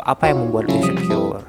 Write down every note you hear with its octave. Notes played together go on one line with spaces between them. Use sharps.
D#4 F4 F#4 C#5
C#3 F#3 C#4 E4 F4 A4
C3 F3 G3 D#6 B6
C4 E4 A4